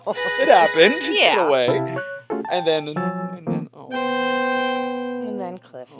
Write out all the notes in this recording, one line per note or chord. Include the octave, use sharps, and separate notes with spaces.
G#4 B4 F#6 A#6
C3 E4 G4 E5 F5 A5
C#5 F#6
A3 C#4 F4 F#4 G#4 A4
G5 A5
F3 F#3 C#5 G#5 E6 A6
D#3 F3 A3 A#3 C4
B3 C5 G5